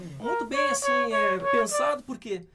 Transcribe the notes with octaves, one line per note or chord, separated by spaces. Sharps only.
A#4
C#5
C#5
C#5
C#5
D5